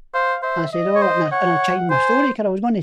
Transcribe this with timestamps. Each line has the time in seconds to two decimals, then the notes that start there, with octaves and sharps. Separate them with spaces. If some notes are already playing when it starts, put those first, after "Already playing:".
0.14 C5 F5
0.43 C5 E5
0.73 D#5
0.96 C#5
1.02 C5
1.32 C#5 F#5
1.90 C5 G#5